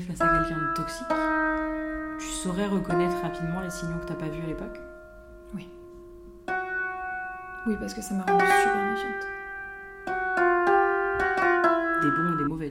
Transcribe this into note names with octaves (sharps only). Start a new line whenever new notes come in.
E4
D#4
F4
F#4
G4
F#4
G4
F#4
F4
G4
F#4
F4 F#4
E4